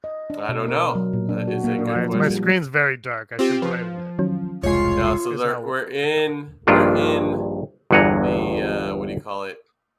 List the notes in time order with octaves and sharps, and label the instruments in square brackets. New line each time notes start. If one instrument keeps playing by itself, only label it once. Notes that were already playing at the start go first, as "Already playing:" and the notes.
[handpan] D#5
D4
B2
A#4
F#3
A#2
D4
F#4
A#3
D4
F3
G3
[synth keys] C4 F4 G4
[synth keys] F3 [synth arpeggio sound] B4
[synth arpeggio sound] D#3 F#3 C#4
[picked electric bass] E1 C2 G#3 [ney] F4 [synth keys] C#5 C7
[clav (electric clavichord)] A#1 G2 A#2 D#3 D4 F4
G1 E2 G2 F#5 G#5 A#5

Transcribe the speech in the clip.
I don't know. That is Yeah, a good I- question. my screen's very dark. I should brighten it. No, so there, we're in we're in the uh, what do you call it?